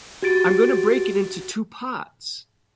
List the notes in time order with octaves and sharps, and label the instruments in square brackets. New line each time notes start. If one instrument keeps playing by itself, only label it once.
[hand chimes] F#4 G4 A6 D7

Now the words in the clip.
I'm going to break it into two parts.